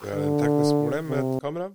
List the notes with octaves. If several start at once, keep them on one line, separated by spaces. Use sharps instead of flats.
D3
C3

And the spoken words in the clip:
Vi har en teknisk problem med et kamera.